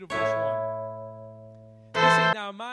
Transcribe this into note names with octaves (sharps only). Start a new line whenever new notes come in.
A2 E4 C#5
E3 A4 C5